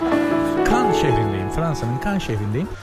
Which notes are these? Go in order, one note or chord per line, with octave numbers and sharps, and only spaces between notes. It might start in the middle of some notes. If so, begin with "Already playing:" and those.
Already playing: E3 E4
A2 D4
E3 E4
E3
F#4
E3 G#4
G#4
E3 A4
E3 G#5